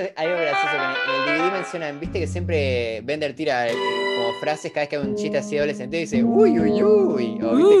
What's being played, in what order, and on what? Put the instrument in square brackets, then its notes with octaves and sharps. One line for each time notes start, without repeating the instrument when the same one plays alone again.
[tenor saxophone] D4
E4
G4
D4
F4
B4
C5
E4
C4
C#3
[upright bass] F#2
[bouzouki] G3 A3 B3 [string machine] B5
[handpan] G#3
A#3
G#3
E4